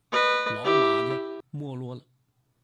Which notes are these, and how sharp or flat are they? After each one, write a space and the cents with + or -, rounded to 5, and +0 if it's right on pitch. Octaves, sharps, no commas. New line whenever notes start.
B4 +0 D#5 -30
E4 +0 G4 +0